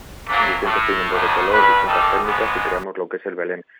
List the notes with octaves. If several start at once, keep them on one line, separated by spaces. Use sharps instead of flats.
E3 F#3 A3 A#3
A2
D2 A2
A#1 G2 B4
G#1 D#3 G3 G4 A4
G#1 G#2 B3